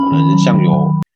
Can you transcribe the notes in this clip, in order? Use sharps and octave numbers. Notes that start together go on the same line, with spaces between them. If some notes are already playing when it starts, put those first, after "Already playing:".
Already playing: C#4 B5
D#3
F#3
D#3
D#3